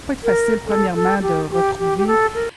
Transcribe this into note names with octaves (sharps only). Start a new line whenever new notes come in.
A#4
A4
A4
G4
G4
G4
G4
A4
A#4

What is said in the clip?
pas être facile, premièrement, de retrouver